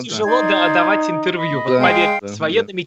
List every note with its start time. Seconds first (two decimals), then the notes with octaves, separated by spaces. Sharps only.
0.24 D#4 C5 D5 G#6
1.36 D#5 B5
1.79 G#3 F5 G5 C6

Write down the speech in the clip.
тяжело да. давать интервью. Вот да, поверьте, да, с военными да.